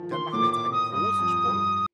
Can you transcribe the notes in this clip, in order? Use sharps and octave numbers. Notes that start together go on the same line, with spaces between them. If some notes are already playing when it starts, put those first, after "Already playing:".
Already playing: D#3 F3
D#3 C6
A2 D6
A#2
D6
D#6
G2 D#6
F2
G2